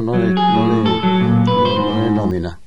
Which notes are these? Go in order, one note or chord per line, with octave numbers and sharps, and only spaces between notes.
F#3
G#4
A2
A4
F#3
A#2
B4
C5
G#2
G#2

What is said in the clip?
No de, no de, no, de nómina.